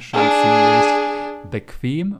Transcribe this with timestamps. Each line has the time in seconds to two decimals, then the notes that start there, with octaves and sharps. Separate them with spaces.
0.13 D4 G#4